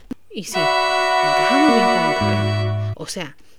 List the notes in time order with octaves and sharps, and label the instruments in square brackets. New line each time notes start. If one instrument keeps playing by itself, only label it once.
[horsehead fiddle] F#4 D5 [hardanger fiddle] E5 [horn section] F#5 B5
[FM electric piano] A#3
G#2